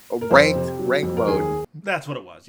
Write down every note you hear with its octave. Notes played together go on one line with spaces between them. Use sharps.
A#4
F2 C5
C3
F#3
F2
A#4
D#2 G#4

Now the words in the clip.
a ranked rank mode. That's what it was.